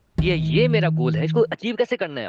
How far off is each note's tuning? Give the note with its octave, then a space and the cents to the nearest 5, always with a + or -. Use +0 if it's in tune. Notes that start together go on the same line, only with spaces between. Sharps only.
D#3 +35 D#4 -20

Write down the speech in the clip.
कि ये मेरा गोल है, इसको अचीव कैसे करना है?